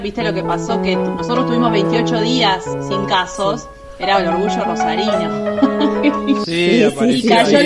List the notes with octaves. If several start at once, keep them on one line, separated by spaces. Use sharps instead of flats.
E3 B4
A4
F#3 G#4
B4
E3 B4
B4
C#5
B4
A4
G#4
A4
A4
C#3 B4
C#5
F#5
F#3 E5
G#5
F#5
A3 G#5
F#5
G#5
D#5
G#3 E5
D#5
D#5
G#3 C#5
A4
B4
G#3 C#5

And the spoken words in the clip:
viste lo que pasó, que nosotros tuvimos 28 días sin casos. Era el orgullo rosarino. Sí, y cayó ahí.